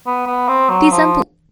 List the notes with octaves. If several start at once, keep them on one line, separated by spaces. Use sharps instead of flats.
B3
B3
C4
F#3
F3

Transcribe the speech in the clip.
第三步，